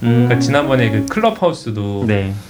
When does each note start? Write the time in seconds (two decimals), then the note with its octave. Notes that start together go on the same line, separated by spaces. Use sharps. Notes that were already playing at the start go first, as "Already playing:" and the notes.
0.06 A#3
0.20 B3
0.34 C#4
0.62 D#4
0.78 C#4